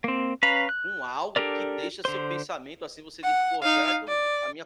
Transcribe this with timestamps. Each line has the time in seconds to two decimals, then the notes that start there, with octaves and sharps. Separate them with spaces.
0.04 A#3 C4
0.43 C#4 B4 F5 A#5 B5
0.69 F#6
1.36 D4 G4 A4 A#4 D5
2.05 D3 C5
3.23 F#5
3.63 D#4 F5
4.08 D5